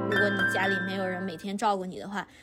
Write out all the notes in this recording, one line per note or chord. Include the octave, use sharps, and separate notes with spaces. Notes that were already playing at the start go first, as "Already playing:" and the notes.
Already playing: A2 G3 C4
A6
G6
G6
A6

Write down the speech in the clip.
如果你家里没有人每天照顾你的话，